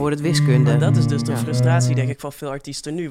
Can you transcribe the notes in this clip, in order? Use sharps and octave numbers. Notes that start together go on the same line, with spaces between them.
D3
A#2
B2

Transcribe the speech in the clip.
wordt het wiskunde. Maar dat is dus de Ja. frustratie, denk ik, van veel artiesten nu.